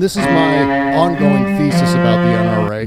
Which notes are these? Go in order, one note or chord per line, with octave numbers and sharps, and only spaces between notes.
C#3
G3
F3